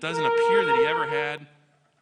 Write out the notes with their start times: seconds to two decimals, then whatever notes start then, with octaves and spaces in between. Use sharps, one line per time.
0.11 A#4